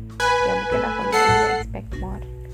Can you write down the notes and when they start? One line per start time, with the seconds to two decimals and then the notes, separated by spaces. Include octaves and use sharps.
0.20 B4 G#5
1.12 A4 F#5 C7